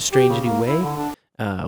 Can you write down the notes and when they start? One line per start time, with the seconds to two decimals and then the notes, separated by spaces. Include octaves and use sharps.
0.13 G4
0.30 C#3
0.44 A#3
0.67 E4
0.83 D3
0.97 D4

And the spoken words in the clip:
strange new way. Uh,